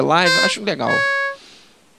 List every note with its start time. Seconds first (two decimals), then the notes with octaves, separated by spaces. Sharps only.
0.25 C5
0.87 C#5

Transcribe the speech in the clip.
live, acho legal.